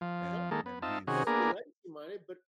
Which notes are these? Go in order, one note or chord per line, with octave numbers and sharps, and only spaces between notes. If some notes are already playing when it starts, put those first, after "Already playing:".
F3
D#3 G#3 A#3 A4
B3
C4 D#4 F4 E5 A5
C3 D#3 C#4 F#4 G#4
A#3 B3 D4 G#4 A#4